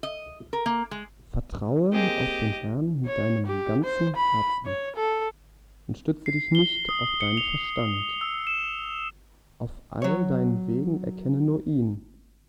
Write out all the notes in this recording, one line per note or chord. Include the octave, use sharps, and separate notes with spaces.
D#5
A#4
A#3
G#3
A#3 C4 G4 G#4 D#5
C#5
G4
C5
B5
C#5
A4
C7
G7
D#6
C#7
F7
E6
E7
F#3 C#5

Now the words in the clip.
Vertraue auf den Herrn mit deinem ganzen Herzen und stütze dich nicht auf deinen Verstand. Auf all deinen Wegen erkenne nur ihn,